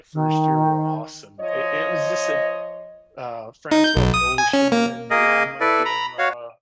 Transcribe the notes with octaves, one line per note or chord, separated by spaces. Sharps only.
D#3
F3 C#5 D#5
D#4
G6
B1
D#6
G#5
C#4
A#3
A#3 G#4 A#4 D#5
E4 A4 B4 D5
A#5 B5
F#4 C#5 F5